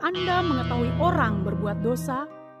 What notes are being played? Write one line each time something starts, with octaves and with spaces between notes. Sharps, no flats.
E2 A#2 E3